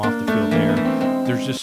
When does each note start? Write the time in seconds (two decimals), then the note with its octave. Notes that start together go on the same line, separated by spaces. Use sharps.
0.03 A#3 D4
0.27 A3 D4
0.51 E3 A#3
0.69 B3
0.77 E3
0.85 C4
1.01 G#3 C4
1.25 G#3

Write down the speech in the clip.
off the field there there's just